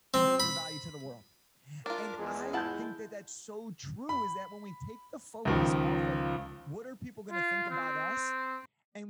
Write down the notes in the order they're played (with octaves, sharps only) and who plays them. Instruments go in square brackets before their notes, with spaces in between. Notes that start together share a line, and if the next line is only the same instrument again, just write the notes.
[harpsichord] C4
B5
[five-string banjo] D4 F4 [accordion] A#4 D6
[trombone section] E2 G#4 [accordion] G#3
[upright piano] E4 G6 [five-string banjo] F4 F#5 A5
[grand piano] B5
C#2 D#3 F3
[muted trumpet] F4
C4